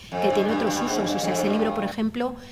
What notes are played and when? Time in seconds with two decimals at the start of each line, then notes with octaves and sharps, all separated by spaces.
0.12 F2
0.30 G2
0.49 G2
0.67 G2
0.78 G2
0.85 G#2
1.00 F2
1.04 G2
1.23 F2
1.33 G#2
1.42 G2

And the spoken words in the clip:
que tiene otros usos. O sea, ese libro, por ejemplo,